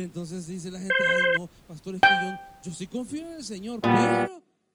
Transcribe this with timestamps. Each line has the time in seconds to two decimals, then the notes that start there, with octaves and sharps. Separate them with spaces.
0.90 C5
2.03 G5
3.84 A#2 F#3 G3 B3